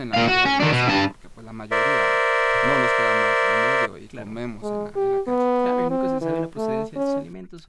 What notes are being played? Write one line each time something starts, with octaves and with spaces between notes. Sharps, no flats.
A#2 F5
F#4
C#4
D#3 D4
B2
G2 A5
A#4 C5 D5 E5
G#3
G4
B3
C4
E3
A3
C#4